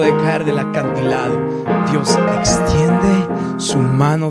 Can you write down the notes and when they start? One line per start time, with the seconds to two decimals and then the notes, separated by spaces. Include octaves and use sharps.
0.02 D#3 G#3 A#4
0.44 D#3 G#3
0.74 D#5
0.84 C3 D#3 A#3 C5
0.98 C5
1.05 F4
1.11 G#4
1.24 C3 D#3 A#3
1.66 A#2 F3 G#3
2.07 A#2 F3 G#3 A#4
2.17 C5
2.27 D#5
2.37 F5
2.47 A#2 F3 A#3 D#5
2.60 D#5
2.75 A#4
2.88 A#2 F3 A#3 F4
3.28 C3 F3 G#3
3.69 C3 F3 G#3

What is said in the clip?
de caer del acantilado, Dios extiende su mano